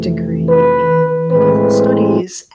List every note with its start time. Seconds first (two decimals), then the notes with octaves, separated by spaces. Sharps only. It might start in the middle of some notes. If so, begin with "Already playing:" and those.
Already playing: F2 C3 E3 A3
0.49 B4
1.31 A2 E3 G#3 C4 B4